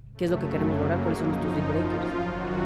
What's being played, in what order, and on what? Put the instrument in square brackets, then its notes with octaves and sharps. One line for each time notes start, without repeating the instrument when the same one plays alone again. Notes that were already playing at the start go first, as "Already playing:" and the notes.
[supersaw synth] F#2 C#3 F#3 A3
A#3
F#2 F3 D#4
F4
F#2 D#3 F#3 F#4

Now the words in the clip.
¿Qué es lo que queremos lograr? ¿Cuáles son nuestros deal breakers?